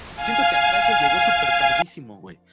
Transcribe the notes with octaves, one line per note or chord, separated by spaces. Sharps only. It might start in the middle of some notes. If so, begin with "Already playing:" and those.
F5 G#5